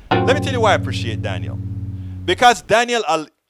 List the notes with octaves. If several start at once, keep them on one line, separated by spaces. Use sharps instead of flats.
F#2 A2 C4 F4 F#4